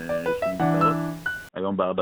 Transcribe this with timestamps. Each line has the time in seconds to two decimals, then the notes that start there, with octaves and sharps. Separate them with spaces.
0.09 D5
0.26 B4
0.42 E5
0.59 E3 D4 F#5
0.81 E6
1.26 F#6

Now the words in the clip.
שנמצאות היום, ב...